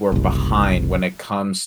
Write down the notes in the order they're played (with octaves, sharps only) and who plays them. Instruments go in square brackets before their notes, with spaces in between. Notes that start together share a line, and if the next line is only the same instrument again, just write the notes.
[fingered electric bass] F#1 C2